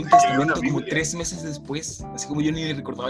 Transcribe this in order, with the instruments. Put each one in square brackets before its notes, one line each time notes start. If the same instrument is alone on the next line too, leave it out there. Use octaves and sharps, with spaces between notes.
[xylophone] F5 C#6